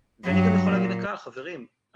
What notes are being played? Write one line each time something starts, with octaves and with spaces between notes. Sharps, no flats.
G2 F#3
A#2